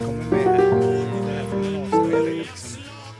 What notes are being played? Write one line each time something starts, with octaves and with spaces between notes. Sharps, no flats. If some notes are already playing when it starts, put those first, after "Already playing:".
Already playing: A#2
F#3 G4
F#4
G4
A#2
G3
G3
E3 A4
A#4